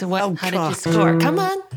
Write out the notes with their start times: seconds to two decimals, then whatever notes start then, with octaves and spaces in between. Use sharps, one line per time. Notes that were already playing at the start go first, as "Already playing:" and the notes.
0.86 E3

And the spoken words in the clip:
What Um, oh, how did you score? Come on.